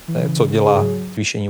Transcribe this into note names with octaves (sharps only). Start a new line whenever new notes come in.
E3
C#3
C#3
C#3
G#2 G#4
F#3